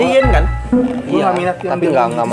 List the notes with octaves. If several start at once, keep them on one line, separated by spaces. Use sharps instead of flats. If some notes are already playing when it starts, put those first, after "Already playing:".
A#1 G#5 E6 B6
B3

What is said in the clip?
Yen kan? Gua Iya, yang tapi nggak gitu nggak sih.